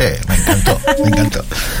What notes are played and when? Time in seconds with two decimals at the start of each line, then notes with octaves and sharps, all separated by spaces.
0.83 C#5
0.97 D4
1.09 D4